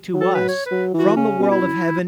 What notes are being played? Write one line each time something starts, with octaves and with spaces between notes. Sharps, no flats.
F#3
A4
B4
C#5
B4
F#3
E3
F#4
C#3 C#4
B2 C#4
E4
F#2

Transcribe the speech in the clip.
to us from the world of heaven